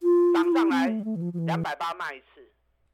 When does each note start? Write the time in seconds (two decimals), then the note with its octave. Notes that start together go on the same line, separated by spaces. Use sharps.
0.03 F4
0.36 E4
0.44 F4
0.52 E4
0.70 C4
0.87 A3
1.00 G3
1.04 A3
1.16 E3
1.22 F3
1.33 F3
1.39 E3